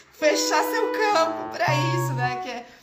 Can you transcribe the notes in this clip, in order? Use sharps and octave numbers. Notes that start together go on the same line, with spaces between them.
D#4 B4
A2
C3 C#5 A#5
F#4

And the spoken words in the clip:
fechar seu campo para isso, né? Que é.